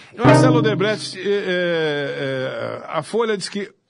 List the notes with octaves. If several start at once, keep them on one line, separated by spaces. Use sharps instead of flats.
C3 D#3 D4 D#4